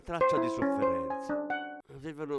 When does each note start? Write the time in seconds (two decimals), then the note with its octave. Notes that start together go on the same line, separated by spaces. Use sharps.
0.21 C5
0.37 E4
0.62 C#4
0.82 C5
1.10 G#5
1.29 D4
1.50 F#5